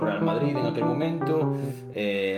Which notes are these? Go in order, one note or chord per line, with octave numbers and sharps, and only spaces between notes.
E3 D#4
E3
E4
C#3
D4
E3
E3 D4
E3
C#3 G4
C#3
B2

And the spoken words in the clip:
Real Madrid en aquel momento. Eh,